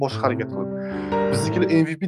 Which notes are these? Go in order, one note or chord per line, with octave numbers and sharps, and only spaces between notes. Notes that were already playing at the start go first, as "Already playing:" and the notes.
A2
C3
G3
G3
D2
G3 A#4 A#5
A2
G3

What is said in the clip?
boshqa harakat qiladi biznikilar mvp